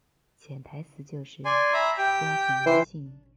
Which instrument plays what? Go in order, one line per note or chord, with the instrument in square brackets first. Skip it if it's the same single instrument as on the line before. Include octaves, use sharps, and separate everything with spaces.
[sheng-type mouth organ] D5 G#5 C6
E5 A#5 B5
[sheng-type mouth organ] G4 [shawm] G5
[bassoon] E3 [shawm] C5